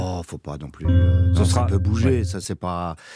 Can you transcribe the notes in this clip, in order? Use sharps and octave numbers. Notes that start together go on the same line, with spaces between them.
F2 G#2 C4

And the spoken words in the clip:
Oh, faut pas non plus. ça, sera... peut bouger, ça c'est pas.